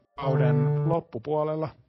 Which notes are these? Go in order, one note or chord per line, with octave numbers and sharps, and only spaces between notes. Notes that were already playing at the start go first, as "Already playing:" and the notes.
D3